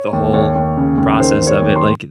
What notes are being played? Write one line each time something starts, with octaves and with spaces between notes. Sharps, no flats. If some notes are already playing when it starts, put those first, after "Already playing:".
Already playing: C#5
D#2
D#2 C#5
D#2
C#3
D#2
D#3 C5
D#3
C#5
D#2
C6